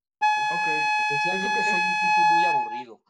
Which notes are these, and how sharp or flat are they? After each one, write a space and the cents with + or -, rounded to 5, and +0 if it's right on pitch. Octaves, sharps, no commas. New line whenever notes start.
G#5 +40